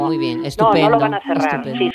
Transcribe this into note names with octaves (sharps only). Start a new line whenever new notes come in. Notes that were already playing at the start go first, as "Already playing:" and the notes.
Already playing: E4
D4
C#4
B3
A3
B3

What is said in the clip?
muy bien. No, Estupendo. no lo van a cerrar. Sí,